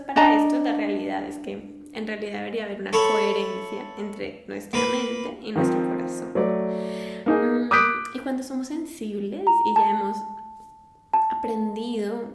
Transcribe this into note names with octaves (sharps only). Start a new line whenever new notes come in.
D4 D#5 A5 A#5
A4 C#5 E5 B5 C#6
A#3 B4 B5
D#3 F3 C4
F#3 A3 D5
A#3 D#4 G#4
D6 D#6 F#6 G6 B6 D7
A#5
A5
A5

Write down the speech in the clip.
para esto. La realidad es que en realidad debería haber una coherencia entre nuestra mente y nuestro corazón. Mm, y cuando somos sensibles y ya hemos aprendido